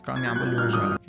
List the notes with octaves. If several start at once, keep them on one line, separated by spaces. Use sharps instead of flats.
G#6
F#3 G6
F#6
G2 G6
G2 F6
D#3 D#6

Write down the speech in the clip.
كاني عم أقول له رجع لك